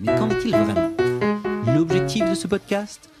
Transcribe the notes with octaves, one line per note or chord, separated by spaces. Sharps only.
B2 E4 E5
F#4
G#3 E4
E4
B2 F#4
G#3 G#4
G#3 F#4
E4
C#3 F#4
E4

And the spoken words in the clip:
Mais qu'en est-il vraiment? L'objectif de ce podcast?